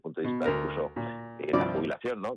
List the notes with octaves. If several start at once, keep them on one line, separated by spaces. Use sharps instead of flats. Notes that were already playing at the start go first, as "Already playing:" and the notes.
B2
D2 A#4
A#2
C2 G2 F3 D5 D6